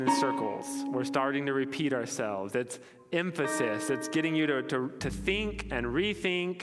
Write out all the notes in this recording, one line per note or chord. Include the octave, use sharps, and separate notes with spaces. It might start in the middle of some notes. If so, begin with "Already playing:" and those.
C#4 A#5
D#4 A4 D6 G6 A#6
A1 G2